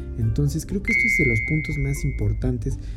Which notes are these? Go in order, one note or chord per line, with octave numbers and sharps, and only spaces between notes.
C7 C#7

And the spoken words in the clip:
Entonces creo que esto es de los puntos más importantes